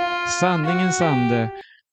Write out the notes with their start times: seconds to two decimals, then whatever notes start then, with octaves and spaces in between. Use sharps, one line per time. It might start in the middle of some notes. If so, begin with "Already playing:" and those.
Already playing: F4
0.65 F#4
1.01 G4